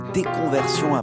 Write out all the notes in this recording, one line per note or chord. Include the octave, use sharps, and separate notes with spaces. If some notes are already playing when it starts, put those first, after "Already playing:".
Already playing: B2
G3
B2 F4 G4
G3
C3 F#4 G#4
F3 G#3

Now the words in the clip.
déconversions, un